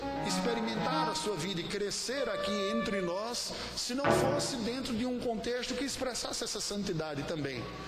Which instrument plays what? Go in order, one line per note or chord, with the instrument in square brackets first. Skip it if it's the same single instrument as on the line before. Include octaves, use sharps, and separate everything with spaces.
[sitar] C#4
D#3
F#3
A#2
A2
E3
D#4
[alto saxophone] D5
[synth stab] D2 A#2 E3